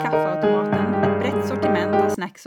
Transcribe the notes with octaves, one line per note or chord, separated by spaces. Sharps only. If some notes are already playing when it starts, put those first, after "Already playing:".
Already playing: D#3
D#4 A#4
G#3 G#4
G2 G#4
G4
G2 G#4
G#3 G#4
D#4 G4
G#3 G4